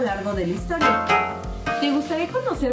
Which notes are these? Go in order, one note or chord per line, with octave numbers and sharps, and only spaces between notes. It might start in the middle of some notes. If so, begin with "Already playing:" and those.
A3 D#4 F4 C5 C#5
F#3 A3 G#4 A#4
A#3 D#4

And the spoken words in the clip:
largo de la historia. ¿Te gustaría conocer